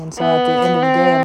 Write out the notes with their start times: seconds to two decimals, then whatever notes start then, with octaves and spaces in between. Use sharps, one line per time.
0.19 B3
0.83 C4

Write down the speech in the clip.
And so at the end of the day, I'm